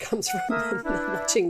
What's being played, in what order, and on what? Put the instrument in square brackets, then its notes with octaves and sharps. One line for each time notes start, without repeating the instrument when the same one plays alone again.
[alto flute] F#5
[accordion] A3 E5 D#6 [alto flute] A#3
[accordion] D4 E4 [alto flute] B4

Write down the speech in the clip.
comes from watching